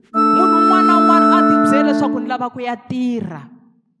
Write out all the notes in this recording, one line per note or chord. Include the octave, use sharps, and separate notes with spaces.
A3 D4 E6